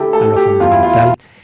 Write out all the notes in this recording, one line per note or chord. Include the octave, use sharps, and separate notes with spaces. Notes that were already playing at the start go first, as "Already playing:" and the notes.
Already playing: D3 A3 E4 G4 A4
A3 A4
G4
E2 F4
E4
F4